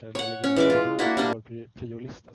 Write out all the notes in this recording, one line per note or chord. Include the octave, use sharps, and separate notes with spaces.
C#5 F#5
C#4
E3 G#3 D6
F4
A#3 D4 E4 F#4
G3 A#3 D4